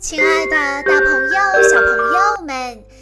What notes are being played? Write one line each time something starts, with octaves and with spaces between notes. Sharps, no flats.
G4 C5 C7
A#6
G4 C5 G6
G#6
G4 A#4 D5 G6
F6
D6